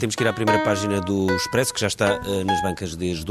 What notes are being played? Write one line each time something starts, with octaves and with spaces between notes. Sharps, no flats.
F#4
D#4
B4
B3
G#5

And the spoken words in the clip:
Temos que ir à primeira página do Expresso, que já está eh, nas bancas desde